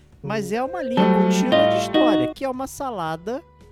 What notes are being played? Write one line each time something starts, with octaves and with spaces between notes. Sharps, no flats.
C#3
C5
F#3 G3 A3 A5
A2 F4 D#5
D#4 F#4 D#5